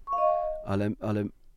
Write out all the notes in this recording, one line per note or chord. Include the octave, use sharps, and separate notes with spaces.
C#6
F5
D#5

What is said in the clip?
Ale, ale